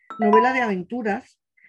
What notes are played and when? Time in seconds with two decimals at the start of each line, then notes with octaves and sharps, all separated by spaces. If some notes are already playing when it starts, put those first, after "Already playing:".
0.10 E6
0.22 F5
0.33 B5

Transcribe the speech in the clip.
novela de aventuras,